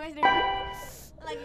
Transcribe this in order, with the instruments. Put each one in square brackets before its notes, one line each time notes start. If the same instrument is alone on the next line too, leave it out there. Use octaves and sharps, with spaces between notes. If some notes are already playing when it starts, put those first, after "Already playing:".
[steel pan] G5 B5